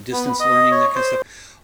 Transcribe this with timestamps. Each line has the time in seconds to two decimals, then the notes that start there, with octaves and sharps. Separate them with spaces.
0.12 B3
0.40 D#5
0.71 C#5
0.95 C5